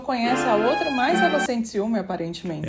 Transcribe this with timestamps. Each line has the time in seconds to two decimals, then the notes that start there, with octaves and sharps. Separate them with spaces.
0.24 D3 C4 F4 G#4
0.63 G#5
1.09 F#3 A3 G5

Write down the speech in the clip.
conhece a outra, mais ela sente ciúme, aparentemente.